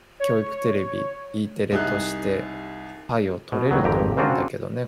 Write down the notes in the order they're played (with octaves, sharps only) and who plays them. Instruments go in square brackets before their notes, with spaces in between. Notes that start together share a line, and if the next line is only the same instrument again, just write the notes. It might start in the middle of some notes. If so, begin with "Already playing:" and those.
[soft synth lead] C#5
[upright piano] C2 D#4 G#4 F#6
[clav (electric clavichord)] B2
D#2 B2 F#3
G#1 F2 G4 A#5
C#3 A#3 C4 D4 F4 F#4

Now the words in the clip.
教育テレビ E テレとして パイを取れると思うんだけどね。